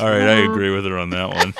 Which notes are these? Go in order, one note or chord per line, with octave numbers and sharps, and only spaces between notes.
B2
C4
A3